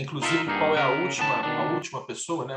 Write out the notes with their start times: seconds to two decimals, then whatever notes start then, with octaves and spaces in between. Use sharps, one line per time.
0.22 D#4 F4 A4 A#4 E5
0.47 G2 A#3 D#4 G#4
0.76 C#3 B3 A#4
1.18 A2 B3 C#4 D5 A5
1.43 B2 D#3 D4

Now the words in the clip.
inclusive qual é a última a última pessoa, né?